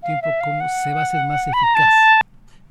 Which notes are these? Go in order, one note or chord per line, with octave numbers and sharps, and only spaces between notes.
F5
E5
F5
F#5
B5
A#5
A5